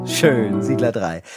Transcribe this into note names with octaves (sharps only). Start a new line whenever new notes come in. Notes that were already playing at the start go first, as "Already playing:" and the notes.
Already playing: B2 F#3
E4
A3
G3
A2
E4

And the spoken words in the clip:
schön, Siedler 3.